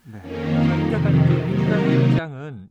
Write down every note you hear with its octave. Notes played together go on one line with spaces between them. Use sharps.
F2 D#3 A#3 C#4
D#4
F2 C3 D#3
C3 D#3 F#3 A#3 D#4
D#4